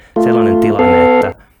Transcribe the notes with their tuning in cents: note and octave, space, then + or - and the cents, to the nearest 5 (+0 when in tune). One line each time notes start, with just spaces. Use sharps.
A3 +10 F4 +0
B3 +35 A4 +0 F5 +0